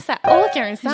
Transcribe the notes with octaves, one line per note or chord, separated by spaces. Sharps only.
C#5 D#5 F#5 G5